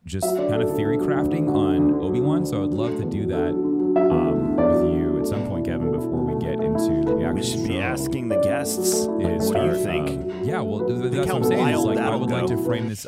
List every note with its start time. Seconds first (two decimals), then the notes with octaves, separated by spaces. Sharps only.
0.22 F#3 E5
0.38 D3 D5
0.54 F#3 A4
0.69 D2 A4
0.85 D3 A4
1.00 F#3
1.16 D2
1.31 D2
1.47 D2 F#4
1.62 D3
1.78 D2
1.93 D3
2.08 F#3
2.25 D2
2.39 D2
2.55 D2
2.71 F#3
2.87 A3
3.02 E2
3.17 F#3
3.33 D3 A4
3.48 F#3
3.64 D3
3.79 F#3
3.95 F#3 E5
4.11 E2
4.27 A3
4.42 D3
4.58 E2 D5
4.73 F#3
4.88 D3
5.04 F#3
5.20 A3
5.35 B2
5.51 E4
5.67 B2
5.81 B2 A4
5.97 E4
6.13 B2
6.28 A3
6.45 A3
6.59 A3
6.75 E4
6.90 E4
7.06 A3 B4
7.21 B2
7.37 A3
7.53 E4
7.68 F#2
7.84 E4
8.00 E4
8.15 E4
8.30 F#2 D5
8.46 F#2
8.62 A3
8.77 F#3
8.93 A3
9.08 E4
9.24 A3
9.40 A3
9.55 F#3 E5
9.70 F#3
9.85 F#3
10.02 F#2
10.17 F#3
10.32 F#3
10.48 A3
10.63 A3
10.79 F#3 B4
10.95 F#3
11.10 F#3
11.26 A3
11.41 B2 A4
11.57 B2
11.72 E4
11.88 A3
12.03 A3
12.19 B2
12.34 F#3
12.50 E4
12.65 B2 B4